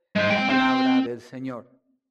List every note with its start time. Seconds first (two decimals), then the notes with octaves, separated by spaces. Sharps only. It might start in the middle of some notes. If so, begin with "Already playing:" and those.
0.16 G#3 C5
0.31 C4 G5
0.50 C4